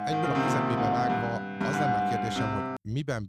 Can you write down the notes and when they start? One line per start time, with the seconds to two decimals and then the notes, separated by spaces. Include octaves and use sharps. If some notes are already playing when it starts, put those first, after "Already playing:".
Already playing: G#2
0.12 D#3
0.23 C#3
0.35 C3
0.46 A#2
0.77 G#2
1.10 G2
1.61 G2
1.73 G#2
2.36 C3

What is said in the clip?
egyből a közepébe vágva az lenne a kérdésem, hogy miben